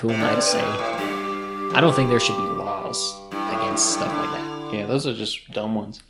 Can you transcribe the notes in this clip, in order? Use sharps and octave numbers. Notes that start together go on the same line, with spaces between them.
C3
D3 D5
C3
B4
B2
A2
A2
G2 G4
F2
G2
G2 E4
A2
G2
A2
G2
C3
D3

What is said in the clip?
Who am I to say? I don't think there should be laws against stuff like that. Yeah, those are just dumb ones.